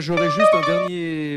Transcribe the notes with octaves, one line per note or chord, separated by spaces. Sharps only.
D5 D6
D#5 D#6
C#6
D5 D6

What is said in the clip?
j'aurais juste un dernier,